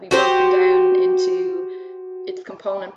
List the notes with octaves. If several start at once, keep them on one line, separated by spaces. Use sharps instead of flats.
F#4 G4 C5